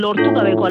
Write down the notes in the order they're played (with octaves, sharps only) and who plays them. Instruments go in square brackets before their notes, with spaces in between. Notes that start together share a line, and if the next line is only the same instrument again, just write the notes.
[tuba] A2 [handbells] D4 F4 A4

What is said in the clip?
lortu gabekoa